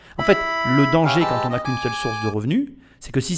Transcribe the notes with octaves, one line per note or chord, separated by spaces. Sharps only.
E4 B5
C#4 E4 G4 F5
G#3 G4 B4 A5 E6
D#5
G#5 D6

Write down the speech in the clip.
En fait, le danger quand on n'a qu'une seule source de revenus, c'est que si